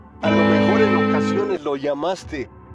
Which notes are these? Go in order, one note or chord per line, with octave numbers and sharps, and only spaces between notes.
G#2 C4 A4 B4 D5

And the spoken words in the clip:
A lo mejor en ocasiones lo llamaste